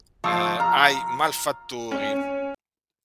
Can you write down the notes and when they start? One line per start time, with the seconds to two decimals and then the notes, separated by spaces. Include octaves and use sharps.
0.24 F3 C#6 E6 C7
0.60 A#5 F6
1.91 C#4